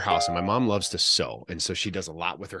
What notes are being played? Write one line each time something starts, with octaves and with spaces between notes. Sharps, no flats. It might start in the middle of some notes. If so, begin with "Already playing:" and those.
G#4 D5 F5 G5